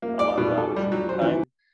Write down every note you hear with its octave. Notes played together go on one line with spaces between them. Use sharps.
A#3
D5
B2
A4
G3
F#3
C5
E3